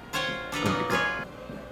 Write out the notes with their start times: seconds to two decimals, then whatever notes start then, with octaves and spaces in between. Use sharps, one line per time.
0.13 F4 C5 C#5 F#5 G5
0.52 D4 A4 B4 A#5
0.66 F#3 A#3 B3 D#4 A#4
0.90 F4 G#4 B4 C#5